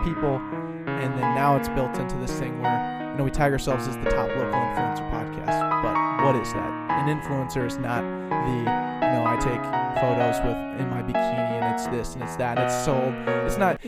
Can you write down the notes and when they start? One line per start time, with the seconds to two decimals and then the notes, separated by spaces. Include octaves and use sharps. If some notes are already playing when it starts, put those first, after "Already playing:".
Already playing: G#2 C#3 B5 D#6
0.17 D#4
0.52 E3
0.87 C#3
1.23 A#3 G#5 B5
1.58 A#3
1.94 F#3
2.29 D#3
2.64 B3 F#5 A#5
3.00 D#4
3.35 A#2
3.70 A#2
4.06 G#2 A#4 C#5
4.29 A#4 C#5
4.42 G#2
4.53 G#5 B5
4.77 D#3 F#5 A#5
5.12 D#3
5.48 D#3 E5 G#5
5.61 E6
5.71 B5 D#6
5.83 D#4
5.95 A#5 C#6
6.19 A#2 A#5 C#6
6.55 D#4
6.89 E2 G#5 B5
7.25 E2
7.60 C#4
7.96 F#3
8.31 D#3 G#5 B5
8.67 B3 F#5 A#5
9.02 D#4 E5 G#5
9.26 B5 D#6
9.38 C#3
9.73 B2 F#5 A#5
9.96 E5 G#5
10.08 C#4
10.20 D#5 F#5
10.44 C#4
10.79 F#3
11.15 A#3 E5 G#5
11.38 E5 G#5
11.50 A#3
11.62 F#5 A#5
11.85 E2
12.21 E2
12.56 B2 D#5 F#5
12.92 A#3
13.27 B2 A#4 C#5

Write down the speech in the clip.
people. And then now it's built into this thing where, you know, we tag ourselves as the top local influencer podcast. But what is that? An influencer is not the, you know, I take photos with in my bikini and it's this and it's that and it's sold. It's not